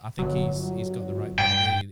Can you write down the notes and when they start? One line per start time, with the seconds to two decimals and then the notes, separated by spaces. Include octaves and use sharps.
0.19 G1 F#3
1.39 G2 G5